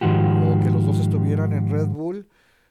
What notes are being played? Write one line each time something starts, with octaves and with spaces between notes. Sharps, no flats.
G#2 D#3 F3 F#4 G4